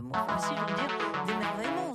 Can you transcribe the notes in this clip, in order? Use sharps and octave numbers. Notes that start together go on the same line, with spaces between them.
F#3 A3
E3 G#3
E3 G#3
E3 G#3
E3 G#3
F#3 A3
F#3 A3
E3 G#3
D3 F#3
F#3 A3
E3 G#3
C#3 E3